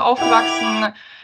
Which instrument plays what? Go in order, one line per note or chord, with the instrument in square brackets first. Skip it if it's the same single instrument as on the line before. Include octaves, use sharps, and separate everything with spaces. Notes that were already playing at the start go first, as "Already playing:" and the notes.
[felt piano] E4 F#5 G5 [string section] B5 D6 G#6 [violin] F7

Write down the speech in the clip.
aufgewachsen